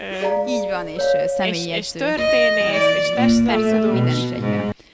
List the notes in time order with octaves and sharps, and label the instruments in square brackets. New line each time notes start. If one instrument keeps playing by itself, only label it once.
[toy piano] G#4 D5 F5 A#5
A#4 C#5 F5
[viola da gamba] D#5
D5
A#2
A3
B2
G#2